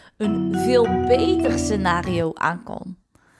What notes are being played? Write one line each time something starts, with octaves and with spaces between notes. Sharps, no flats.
F#2 D3 F#3 B3 E4 E5
F#4 F#5
E2 B2 G3 B3 F#4 F#5
F#5
E4 E5
E5
E2 C#3 G3 B3 D4 D5
A2 G3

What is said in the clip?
een veel beter scenario aankomt.